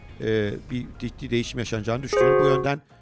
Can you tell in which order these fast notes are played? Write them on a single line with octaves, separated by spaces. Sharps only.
G#4 C5 F#4